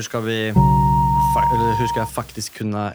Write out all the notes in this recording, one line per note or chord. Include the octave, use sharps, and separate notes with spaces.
B1 C#3 F#3 A#5